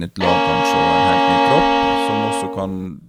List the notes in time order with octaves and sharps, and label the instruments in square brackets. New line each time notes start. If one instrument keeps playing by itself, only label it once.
[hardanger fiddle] A#3 C#4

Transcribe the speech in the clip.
nytt lag kanskje og en helt ny tropp. Som også kan